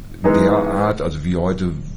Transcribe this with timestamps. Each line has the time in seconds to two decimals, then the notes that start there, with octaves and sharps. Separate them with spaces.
0.24 E3 G#3 B3 D#4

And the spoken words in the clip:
der Art, also wie heute,